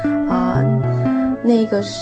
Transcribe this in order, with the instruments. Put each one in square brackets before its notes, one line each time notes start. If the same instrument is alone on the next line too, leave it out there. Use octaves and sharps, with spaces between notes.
[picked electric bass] D4
B3
C3
B2
C4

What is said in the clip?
啊、那个